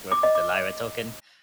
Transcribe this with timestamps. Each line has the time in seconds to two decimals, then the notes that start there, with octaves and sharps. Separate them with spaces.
0.11 D6
0.23 D#5
0.35 D6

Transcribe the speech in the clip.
worth of the Lyra token